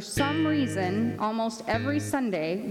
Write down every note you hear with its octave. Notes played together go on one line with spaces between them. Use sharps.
G#2 D#3
G#2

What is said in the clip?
some reason, almost every Sunday,